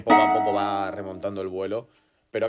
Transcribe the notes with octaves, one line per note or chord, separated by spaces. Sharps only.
D#4 E5 F#5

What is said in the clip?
poco a poco va remontando el vuelo, pero